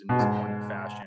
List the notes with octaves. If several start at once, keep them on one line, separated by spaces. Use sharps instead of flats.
B2
G#2